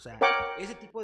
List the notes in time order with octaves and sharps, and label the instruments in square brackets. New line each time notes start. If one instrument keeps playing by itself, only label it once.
[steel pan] A#4 C#5 F#5 G5 D6